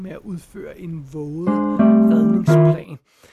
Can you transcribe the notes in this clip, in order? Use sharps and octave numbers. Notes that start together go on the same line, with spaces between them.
G#3 D4 C5
G3 A3 C4 G4 D5
D#3 E4 F4 G#4 A#4